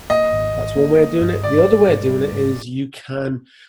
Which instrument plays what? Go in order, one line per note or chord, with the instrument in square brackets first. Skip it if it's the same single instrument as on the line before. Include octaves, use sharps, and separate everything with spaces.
[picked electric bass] A#3 [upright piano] D#5
[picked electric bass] G#1
G#1
A#3
A#3
G2
[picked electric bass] G#2 [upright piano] D5
[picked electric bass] G3
G#2
G3
G#2